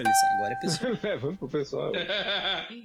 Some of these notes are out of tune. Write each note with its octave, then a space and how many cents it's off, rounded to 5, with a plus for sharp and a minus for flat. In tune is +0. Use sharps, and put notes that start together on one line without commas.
G5 -5